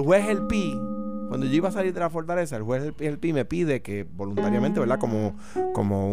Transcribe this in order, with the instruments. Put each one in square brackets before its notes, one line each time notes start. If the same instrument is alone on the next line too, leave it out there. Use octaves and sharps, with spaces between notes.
[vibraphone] G#3 A3 D4 C5 D#6
[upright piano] G#3
F#4